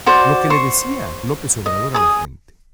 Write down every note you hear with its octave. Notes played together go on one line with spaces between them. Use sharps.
F#4 C5 D5
C5 C#6
D#5
G#4 D#6